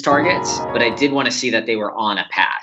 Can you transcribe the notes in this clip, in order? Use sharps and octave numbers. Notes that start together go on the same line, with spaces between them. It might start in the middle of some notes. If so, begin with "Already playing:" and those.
E1 D#2 C#3 F#3 G#5
B5
A#5
A#5
D#5
C#5
A#5